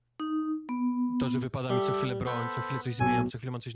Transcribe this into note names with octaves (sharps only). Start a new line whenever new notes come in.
D#4
B3
G3 G4 A4 E5
B3 A4 C5 B5
B1 A4 C#5 G#5